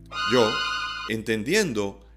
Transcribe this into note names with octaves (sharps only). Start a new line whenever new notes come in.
C6 D#6 F6 F#6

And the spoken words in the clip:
yo, entendiendo